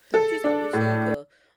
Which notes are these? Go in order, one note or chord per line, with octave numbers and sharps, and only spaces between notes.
A4
D4
A2